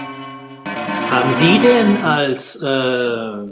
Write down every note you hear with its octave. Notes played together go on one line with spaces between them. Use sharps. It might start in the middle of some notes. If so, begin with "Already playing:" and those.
Already playing: C3
G2
A2
G2
A2
A#2
A2
A#2
C3
A#2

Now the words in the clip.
Haben Sie denn als äh,